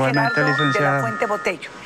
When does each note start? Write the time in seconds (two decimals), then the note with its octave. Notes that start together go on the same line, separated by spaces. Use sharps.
0.14 A6
0.25 F6
0.36 A6
0.47 A#6
0.59 D#6